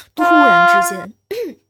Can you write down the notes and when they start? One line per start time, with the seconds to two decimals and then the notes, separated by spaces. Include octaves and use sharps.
0.20 F4